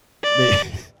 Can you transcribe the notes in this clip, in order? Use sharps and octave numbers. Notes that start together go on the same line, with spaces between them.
D5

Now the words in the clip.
Niin